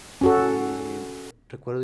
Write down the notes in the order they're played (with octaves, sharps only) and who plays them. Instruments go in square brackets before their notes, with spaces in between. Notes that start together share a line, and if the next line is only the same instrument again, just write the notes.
[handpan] C#4 F#4 A4